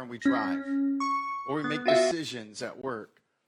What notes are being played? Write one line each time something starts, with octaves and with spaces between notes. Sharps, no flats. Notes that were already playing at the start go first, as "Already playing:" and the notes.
C#4 A#6
C#6 C#7
B3
F4 F#4 E5 F5